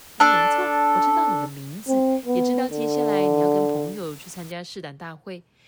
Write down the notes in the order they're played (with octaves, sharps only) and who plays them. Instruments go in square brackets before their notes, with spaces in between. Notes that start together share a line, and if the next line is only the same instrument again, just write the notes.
[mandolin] D4 A4
[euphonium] C4
B3
D3